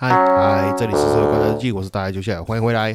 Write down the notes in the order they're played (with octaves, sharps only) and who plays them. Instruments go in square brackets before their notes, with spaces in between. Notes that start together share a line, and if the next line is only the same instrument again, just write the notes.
[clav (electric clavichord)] F#3 [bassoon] C#4
[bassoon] D2